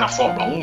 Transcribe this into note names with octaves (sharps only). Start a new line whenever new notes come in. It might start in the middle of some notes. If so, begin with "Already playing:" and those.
Already playing: A#2
F5
F#5
F3 F5
F#5